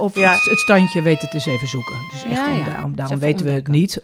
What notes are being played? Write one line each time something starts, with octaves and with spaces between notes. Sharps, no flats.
D#6
A#5
E5
C6
C6
C4
F#4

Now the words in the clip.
of, of ja. het, het standje weet het eens even zoeken. Dus echt Ja, om- ja. daarom, weten we het niet.